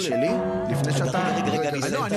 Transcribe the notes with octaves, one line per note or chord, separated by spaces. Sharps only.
E5
G2 F#3
E2 C#3 E3
A2 E3 G3 F#5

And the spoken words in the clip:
שלי? לפני שאתה... רגע, רגע, רגע, אני אה, אסיים לא, אני.